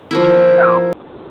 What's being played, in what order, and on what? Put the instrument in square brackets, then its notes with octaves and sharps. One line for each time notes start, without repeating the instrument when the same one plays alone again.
[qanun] F3 A#3 E4